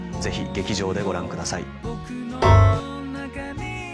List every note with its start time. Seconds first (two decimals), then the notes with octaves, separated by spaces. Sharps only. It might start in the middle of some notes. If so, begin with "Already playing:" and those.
0.23 G3
2.42 G1 D2 A3 A#4 C5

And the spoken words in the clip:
ぜひ劇場でご覧ください